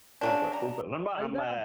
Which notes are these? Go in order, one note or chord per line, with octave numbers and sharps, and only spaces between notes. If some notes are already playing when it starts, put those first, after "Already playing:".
C#3 F#3 D4
A#5